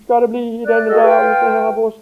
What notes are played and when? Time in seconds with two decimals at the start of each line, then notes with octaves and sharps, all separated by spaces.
0.65 D5 F#6
0.88 F#4 G#4 A4 D#5
1.03 F4 B4 G5
1.21 B4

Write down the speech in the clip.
skal det bli i denne dalen som her har vært